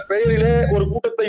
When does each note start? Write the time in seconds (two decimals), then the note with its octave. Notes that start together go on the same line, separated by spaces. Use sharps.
0.25 D2 C#3 E3 G#3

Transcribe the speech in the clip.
பெயரிலே ஒரு கூட்டத்தை